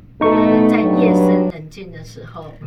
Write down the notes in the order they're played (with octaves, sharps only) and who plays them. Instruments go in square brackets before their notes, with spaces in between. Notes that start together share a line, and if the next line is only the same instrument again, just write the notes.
[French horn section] B2 A3 [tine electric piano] D#4 C#6
[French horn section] G2 F#3